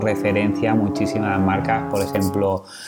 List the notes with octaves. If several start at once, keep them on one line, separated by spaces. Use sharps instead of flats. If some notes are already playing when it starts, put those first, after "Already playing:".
Already playing: E3 G3
G2
G2
G2 C#3
E4
C3
C#4
E2 C#3